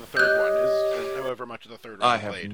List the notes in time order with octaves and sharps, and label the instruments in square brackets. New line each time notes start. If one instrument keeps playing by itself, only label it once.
[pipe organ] G4 C#5 [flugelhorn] D#5 [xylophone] F#6 G6